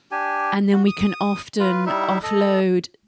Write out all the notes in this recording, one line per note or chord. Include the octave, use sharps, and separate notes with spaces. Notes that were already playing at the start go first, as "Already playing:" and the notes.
D4 G4 G#5
F#4
D#6
F4 B4
G3 D#4 E4 E5
A4 D#5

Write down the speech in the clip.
and then we can often offload